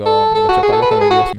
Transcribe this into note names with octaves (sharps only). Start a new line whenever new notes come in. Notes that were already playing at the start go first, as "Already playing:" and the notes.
A4
A4
F#4
G#4
A4
B4
A4
G#4
F#4